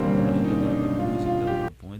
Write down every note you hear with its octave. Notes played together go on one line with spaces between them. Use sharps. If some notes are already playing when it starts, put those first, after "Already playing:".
Already playing: E1 D#2 D3 G3 A#3 C4
C#4
D#4
D4
D#4
F4
F4
G4